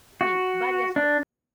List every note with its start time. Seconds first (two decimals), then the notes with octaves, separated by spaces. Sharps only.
0.21 F#4
0.96 D4